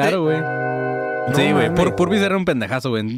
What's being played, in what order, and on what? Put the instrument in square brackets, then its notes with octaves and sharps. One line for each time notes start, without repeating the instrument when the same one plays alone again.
[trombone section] C3 [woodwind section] D#3 C5 F#5
[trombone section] G2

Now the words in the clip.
Claro, güey. No sí, güey. Pur- Purvis era un pendejazo, güey.